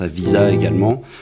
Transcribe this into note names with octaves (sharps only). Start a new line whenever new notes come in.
A2 E3 G#3 G4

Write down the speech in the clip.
à Visa également,